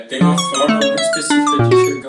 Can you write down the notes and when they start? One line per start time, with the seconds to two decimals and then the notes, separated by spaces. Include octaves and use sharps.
0.21 F3
0.38 C#6
0.54 D#6
0.68 A3
0.81 C#5
0.98 E5
1.13 F6
1.30 D4
1.47 D6
1.59 A#2
1.71 F#4
1.84 C#7